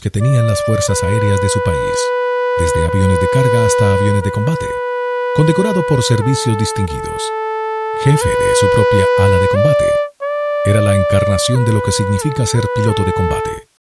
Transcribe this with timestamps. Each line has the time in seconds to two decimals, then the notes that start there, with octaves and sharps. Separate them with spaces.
0.21 D5
0.88 B4
2.89 B4
4.22 B4
6.22 A4
6.88 A4
8.22 B4
9.55 D5
10.22 D5
11.55 B4
12.22 A4
12.55 B4
12.89 A4